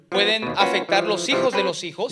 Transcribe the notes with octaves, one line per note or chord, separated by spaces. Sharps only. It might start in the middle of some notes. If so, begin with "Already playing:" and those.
F3 B3
D#2 B2
A#3 C#4 F4 F#4 B4
E3 F3
C3 E3 F3 G3 G#3 C4
C4 C#4 G4 B4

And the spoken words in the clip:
pueden afectar los hijos de los hijos.